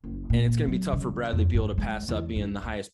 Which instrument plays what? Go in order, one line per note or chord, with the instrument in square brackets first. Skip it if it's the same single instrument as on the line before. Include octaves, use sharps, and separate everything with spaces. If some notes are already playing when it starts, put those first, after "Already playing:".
[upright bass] F#1
A#2
F#3
C#3
F2
G2
G#3
E2
G2
D2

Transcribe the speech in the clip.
And it's going to be tough for Bradley Beal to pass up being the highest